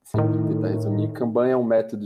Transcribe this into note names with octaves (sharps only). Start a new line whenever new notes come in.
A2 D#3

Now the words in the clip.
sempre tenta resumir, Kanban é um método